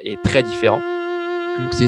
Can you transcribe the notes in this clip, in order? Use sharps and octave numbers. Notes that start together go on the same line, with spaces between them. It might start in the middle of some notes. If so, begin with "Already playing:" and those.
F4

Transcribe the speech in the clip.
est très différent. Donc ces